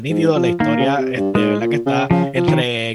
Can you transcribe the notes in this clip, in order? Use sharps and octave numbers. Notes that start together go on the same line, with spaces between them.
G#2
F3
D#3 A#3
C#3
C3
G2
G#2 G#3
A#2
C#3
C#3 F3
F3
D#3